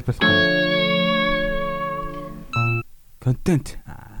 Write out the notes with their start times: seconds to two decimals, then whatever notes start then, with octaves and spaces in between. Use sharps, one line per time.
0.22 D3 F3 A3 C#5
2.53 A#2 E6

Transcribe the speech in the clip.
Тайлбарлах юм уу? Контент.